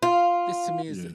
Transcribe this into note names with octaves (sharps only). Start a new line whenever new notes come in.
F4